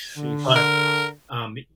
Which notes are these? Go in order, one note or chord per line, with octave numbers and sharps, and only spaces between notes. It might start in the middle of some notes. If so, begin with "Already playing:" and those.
D3
A#4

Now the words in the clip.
Sheesh. But um,